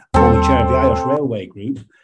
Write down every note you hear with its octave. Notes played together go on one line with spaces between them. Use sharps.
D#2 G3 C4 A4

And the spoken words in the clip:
former chair of the IOSH Railway Group,